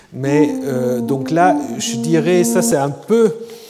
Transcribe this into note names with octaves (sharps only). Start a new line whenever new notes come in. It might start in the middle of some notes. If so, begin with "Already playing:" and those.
D4
C4
A#3
A#3
D4
C4
D4
C4
A#3
G#3
A#3
C4
A#3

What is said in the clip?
Mais euh, donc là, je dirais, ça c'est un peu